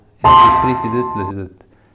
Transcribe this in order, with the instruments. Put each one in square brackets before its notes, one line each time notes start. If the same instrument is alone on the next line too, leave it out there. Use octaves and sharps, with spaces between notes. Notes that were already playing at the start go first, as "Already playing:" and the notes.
[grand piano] A5 C6